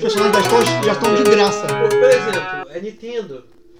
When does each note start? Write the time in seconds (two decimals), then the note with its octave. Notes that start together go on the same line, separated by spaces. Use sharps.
0.17 F#3 G#4
0.33 B4
0.40 B2
0.45 F#4
0.49 G#4
0.61 B2
0.66 E4
0.83 C#3
1.04 G#3
1.25 G#3
1.47 G#3
1.69 C#3
1.91 C#3
2.12 F#3
2.33 F#3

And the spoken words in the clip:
personagens da história já estão de graça. Por, por exemplo, a Nintendo